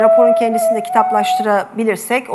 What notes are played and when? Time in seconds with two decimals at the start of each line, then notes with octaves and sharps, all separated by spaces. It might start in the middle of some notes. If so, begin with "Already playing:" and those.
Already playing: E5
0.41 F5
0.52 F5
0.62 E5
0.73 F5
0.90 F#5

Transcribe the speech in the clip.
raporun kendisini de kitaplaştırabilirsek